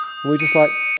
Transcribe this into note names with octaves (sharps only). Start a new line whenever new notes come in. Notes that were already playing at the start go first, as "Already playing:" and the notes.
Already playing: D#6 G6
C#7 D#7